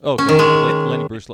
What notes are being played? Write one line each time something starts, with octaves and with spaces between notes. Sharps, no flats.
C#4
D#3
G#3